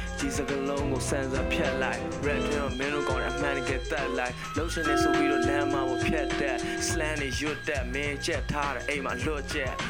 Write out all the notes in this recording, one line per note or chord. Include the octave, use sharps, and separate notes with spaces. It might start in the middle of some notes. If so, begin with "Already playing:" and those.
F3 A#3
B1 G2 E4
D2 C#3 G3 B3 C5
F2 E3 C4
E3 G#3 B3 A4
F4 A4
B4
G#4
C#4 F4 A#4 C5
E4 F#4 F5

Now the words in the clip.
ဒီစကလုံးကိုစန်ဆာဖြတ်လိုက် rap ထဲမှာမင်းတို့ကောင်းတဲ့အမှန်တကယ်တက်လိုက်လှုပ်ရှင်နေဆိုပြီးတော့လမ်းမှာမဖြတ်တဲ့ slang တွေရွတ်တဲ့မင်းချက်ထားတဲ့အိမ်မှာလွတ်ချက်